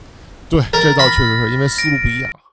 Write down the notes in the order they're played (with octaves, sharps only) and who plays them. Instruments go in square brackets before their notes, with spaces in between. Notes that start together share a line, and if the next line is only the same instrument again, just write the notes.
[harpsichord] A#4 [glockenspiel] A6
[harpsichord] B5 [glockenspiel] F6 A#6
[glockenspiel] A#6 D7